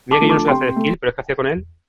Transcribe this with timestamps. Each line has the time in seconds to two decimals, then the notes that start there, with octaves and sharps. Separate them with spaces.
0.11 A5 D6
0.20 D3 F3 A3
0.30 A5 D6
0.48 C3 G5 C6
0.76 A3